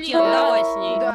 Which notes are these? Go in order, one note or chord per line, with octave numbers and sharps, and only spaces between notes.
E4
C#5
A#4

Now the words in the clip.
счастливы, отдавать Да.